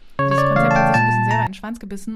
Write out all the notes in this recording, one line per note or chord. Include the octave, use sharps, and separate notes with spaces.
C#3 C#5
C#5
D5
E3 A3 F5
A5
G5
A#2 A5
A#5